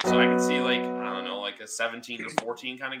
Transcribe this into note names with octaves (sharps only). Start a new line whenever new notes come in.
F#3 B3 F#4 B4 D#5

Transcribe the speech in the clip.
So I could see like I don't know, like a 17 to 14 kind of